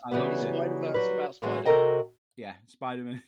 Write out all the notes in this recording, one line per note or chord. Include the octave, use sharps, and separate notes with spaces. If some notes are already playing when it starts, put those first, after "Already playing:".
C#3 E3 F#3 G3 B3
F#3 G3 B4
A2 E3 F#3 G#3 B3
C3 F#4 A4 A#4 D#5 G5